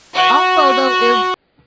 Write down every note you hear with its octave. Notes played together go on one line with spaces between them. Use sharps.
F#4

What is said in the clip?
Like, also though, if